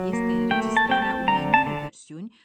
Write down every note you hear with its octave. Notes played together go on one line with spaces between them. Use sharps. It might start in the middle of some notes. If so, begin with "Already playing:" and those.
Already playing: F#3
A#3
A3 G5
A5
C4 G5
A5
D3 A#5
A5
D3